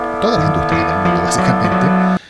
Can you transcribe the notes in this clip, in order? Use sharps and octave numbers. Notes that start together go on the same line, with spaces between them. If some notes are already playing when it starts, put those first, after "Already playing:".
Already playing: B3 E4 A4 D5 F5
D#3
E3
F3
F#3
F3
F#3